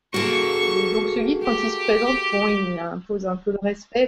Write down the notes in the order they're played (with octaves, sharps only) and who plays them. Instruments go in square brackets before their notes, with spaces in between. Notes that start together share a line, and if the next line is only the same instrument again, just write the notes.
[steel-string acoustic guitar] A#3 A4 [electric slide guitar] F#4 G#4 [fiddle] C#6
[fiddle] G4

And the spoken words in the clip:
Et donc ce guide, quand il se présente, bon, il impose un peu le respect